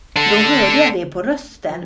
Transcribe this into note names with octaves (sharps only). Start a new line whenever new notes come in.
D4 A4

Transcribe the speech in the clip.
då hörde jag det på rösten.